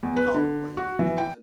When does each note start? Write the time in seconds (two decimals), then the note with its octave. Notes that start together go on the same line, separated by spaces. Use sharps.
0.03 E2
0.16 B4
0.34 D3
0.77 F#4
0.99 E3
1.18 G5